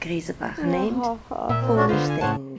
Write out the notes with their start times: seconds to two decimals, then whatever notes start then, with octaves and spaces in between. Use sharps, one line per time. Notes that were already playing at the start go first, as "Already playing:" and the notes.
1.49 A#2 E5
1.61 C4
1.76 C#4 D4 F#4
1.89 D3 B3 F4 C5
2.09 G#5
2.21 A2 C5 C#5 F#5 A5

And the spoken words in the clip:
Grisebach named oh. Foolish Things.